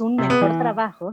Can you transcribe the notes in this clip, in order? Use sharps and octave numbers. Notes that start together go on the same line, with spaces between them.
C3
B3
E3